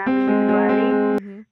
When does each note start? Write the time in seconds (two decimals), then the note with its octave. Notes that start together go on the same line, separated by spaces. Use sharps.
0.06 C4
0.27 G#3
0.49 G#3
0.69 C4
0.90 G#3